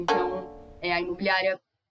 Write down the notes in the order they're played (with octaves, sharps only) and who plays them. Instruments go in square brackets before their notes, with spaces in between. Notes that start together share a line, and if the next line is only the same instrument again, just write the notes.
[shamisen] D3 A#3 C#4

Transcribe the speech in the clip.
Então, é, a imobiliária